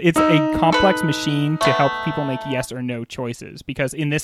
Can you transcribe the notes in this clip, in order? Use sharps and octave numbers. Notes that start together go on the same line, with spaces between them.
D#4 E6
A4 B4
A3 B3